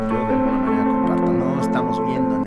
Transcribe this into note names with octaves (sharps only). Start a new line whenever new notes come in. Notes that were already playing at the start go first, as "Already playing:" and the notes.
Already playing: A2
A3
C4
C4
A3
C4
F3
F3
F3
A3
A3
A3
C4